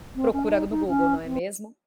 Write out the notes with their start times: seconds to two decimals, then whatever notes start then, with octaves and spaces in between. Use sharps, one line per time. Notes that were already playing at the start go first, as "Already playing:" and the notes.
0.15 C4
0.33 C#4
0.44 D4
0.51 D#4
0.70 D#4
0.88 C#4
1.24 C4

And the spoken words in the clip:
Procura no Google, não é mesmo?